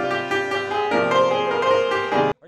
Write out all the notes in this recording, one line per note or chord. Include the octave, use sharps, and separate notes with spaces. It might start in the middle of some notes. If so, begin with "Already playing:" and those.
Already playing: C3 G3 D4 F4 G4
G4
G4
G4
G#4
C3 F3 A#3 D4 A#4
C5
G#4
A#4
C5
A#4
G4
C3 D#3 G3 A#3 D4 G#4